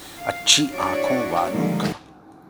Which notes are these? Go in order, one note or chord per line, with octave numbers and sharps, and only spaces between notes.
F5
D4 E4 F#4 C#5 D5
D3 D#3 F3 G3 G#3 A#3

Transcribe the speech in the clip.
اچھی آنکھوں والوں کا۔